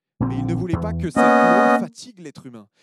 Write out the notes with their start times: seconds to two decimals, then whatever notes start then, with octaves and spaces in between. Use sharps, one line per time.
0.20 A#1 D3 C4
0.73 E2
1.16 A#3 B3 C#4 D#5